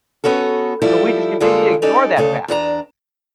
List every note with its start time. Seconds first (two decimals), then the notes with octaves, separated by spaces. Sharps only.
0.24 B3 C#4 F#4 A4
0.82 F3 G3 E4 A4
1.40 D3 G3 G#3 F4 G#4 A4
1.82 C#4 D#4 A4 D5
2.16 D2 C#3 C#4 A4
2.48 E2 D4 G#4 A#5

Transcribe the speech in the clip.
But we just conveniently ignore that fact.